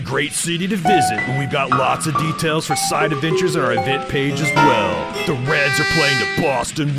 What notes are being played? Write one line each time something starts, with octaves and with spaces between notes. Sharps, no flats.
F#5
B6
D#6
D6
G5
G#4
D6
F#4
C5
G5
E6
C#3
D4 C6
G#2 C4 E4 A#4 B4 A5
G4 G#4 E5
G4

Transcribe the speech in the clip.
great city to visit, and we've got lots of details for side adventures on our event page as well. The Reds are playing the Boston